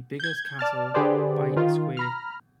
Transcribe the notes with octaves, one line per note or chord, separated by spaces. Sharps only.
G6 G#6
D5 A5 F6
D3 G4 G#4 B4 C5 D5
D#3 F4
A#5 B5 F6